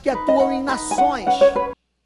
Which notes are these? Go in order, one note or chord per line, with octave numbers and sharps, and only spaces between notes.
D#4 B4
D#5
F#5
D#4 B4
G#5
F#5
C#4 B4 F#5
C#5
B4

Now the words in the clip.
que atuam em nações.